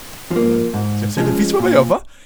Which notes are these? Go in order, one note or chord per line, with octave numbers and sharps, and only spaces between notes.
F3 A#3
G#2
F3 G#3 C#4
A#2